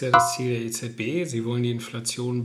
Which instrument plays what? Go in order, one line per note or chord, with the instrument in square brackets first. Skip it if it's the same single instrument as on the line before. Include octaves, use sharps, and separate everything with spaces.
[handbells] F5 B5 C6 D6 E6 F#6